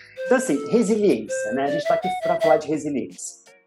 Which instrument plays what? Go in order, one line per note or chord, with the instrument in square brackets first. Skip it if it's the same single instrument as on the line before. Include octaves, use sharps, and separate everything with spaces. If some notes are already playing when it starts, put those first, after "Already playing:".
[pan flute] C5
A4
C5
D5
E5
F#5
E5
E5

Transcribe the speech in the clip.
Então, assim, resiliência, né? A gente está aqui para falar de resiliência.